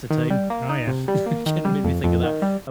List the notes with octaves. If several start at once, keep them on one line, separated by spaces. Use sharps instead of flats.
D#3
G3
A#3
D#4
C3
G3
A#3
D#3
G3
F2
F2
D#3
G3